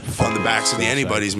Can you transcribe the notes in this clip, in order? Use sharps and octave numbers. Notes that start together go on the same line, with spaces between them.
C4 E4 G#4 G#5
E5
A5